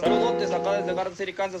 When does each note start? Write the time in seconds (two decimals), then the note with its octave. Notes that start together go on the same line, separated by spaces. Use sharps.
0.05 F3 G3 B3 C#4 F4 G#4